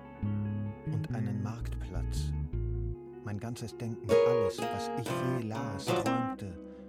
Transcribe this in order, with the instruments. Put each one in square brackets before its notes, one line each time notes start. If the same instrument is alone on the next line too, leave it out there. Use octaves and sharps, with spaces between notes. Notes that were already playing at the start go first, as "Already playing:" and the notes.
[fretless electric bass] G#2
D#3
B2
A#1
A#1
D2
A1
[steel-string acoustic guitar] G#4 A#4 B4 C#5
A#3 G#4
G2 C3 F3
C#3
G#2 D3 F3 F#3 D5 D#5
C4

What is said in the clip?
Und einen Marktplatz. Mein ganzes Denken, alles, was ich je las, träumte,